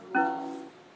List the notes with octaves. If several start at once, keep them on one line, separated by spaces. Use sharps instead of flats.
C#4 E4 B4